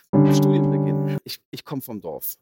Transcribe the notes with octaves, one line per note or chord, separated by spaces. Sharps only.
D3 G3 C#4